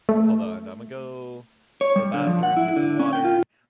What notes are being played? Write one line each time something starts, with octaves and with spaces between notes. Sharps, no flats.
A3
C#5
G3
D3
F3
F#5
E4
D3
C#4
G5
F4